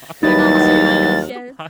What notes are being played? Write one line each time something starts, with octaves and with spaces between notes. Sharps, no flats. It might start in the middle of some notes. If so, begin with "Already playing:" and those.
D#2 F#3 G3 D#4 E4 B4 A6